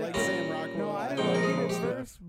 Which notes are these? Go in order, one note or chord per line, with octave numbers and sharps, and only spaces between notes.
A#2 G3 C#4 A#5
A#1 G#2 F3 G5
A#4
G#4
G4